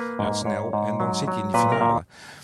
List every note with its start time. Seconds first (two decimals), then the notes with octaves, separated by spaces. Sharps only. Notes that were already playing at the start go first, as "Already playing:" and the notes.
Already playing: A#3 B4
0.19 G#2
0.45 G#2 C#5
0.73 G#2
1.00 F#3
1.28 F#3
1.54 A#2 B4
1.72 A#4
1.81 A#2